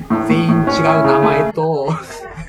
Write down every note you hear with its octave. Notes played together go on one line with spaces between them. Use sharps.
A2
A2
A2
C#4
E4
C#3
A3